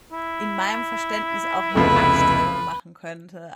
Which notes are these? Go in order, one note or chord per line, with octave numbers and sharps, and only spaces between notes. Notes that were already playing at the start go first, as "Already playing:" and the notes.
E4
F1 C#2 C#3 F3 A3 B3 B4